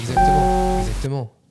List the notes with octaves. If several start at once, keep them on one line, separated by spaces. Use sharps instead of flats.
F#1 F#3 G5